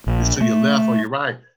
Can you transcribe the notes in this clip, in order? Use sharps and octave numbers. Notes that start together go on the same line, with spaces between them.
A#1
A3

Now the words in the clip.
is to your left or your right,